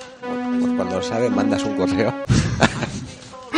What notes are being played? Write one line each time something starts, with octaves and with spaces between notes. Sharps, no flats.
B3
C#4
C#4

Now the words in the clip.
Pues cuando lo sabes, mandas un correo.